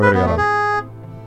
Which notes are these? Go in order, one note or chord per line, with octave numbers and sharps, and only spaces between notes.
B4
B3
A3
G#4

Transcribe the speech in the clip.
agregar algo.